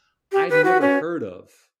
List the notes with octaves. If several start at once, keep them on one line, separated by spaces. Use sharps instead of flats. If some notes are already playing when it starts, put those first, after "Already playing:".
G4
B4
F#4
C#4